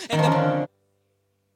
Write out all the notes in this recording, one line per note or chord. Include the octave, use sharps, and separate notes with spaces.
D#3
F3
C#4
D3